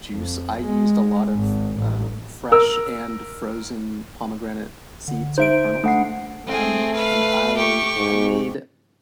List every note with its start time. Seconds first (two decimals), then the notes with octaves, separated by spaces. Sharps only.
0.11 F2
0.59 G#3
1.34 G#1
1.78 A1
2.52 A#4 E6
5.08 D3
5.38 D#4 C5 E5 D7
5.84 A3 D4 F#5 C7
6.46 A3 C4 G#4
6.94 B4 F5
7.56 G4 C#6
7.96 G#2